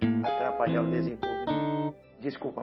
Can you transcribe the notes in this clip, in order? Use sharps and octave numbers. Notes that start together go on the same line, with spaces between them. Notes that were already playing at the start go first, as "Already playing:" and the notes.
A2 A#3
G#4 F5 G#5
E3 C4
G4
D3 D4 D#4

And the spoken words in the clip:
atrapalhar o desenvolvimento. Desculpa,